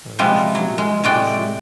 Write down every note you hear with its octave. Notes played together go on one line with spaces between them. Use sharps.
C3 F3 G3 G#3 B3
F#3
G#3
A2 C3 G#3 F#4 D5 G5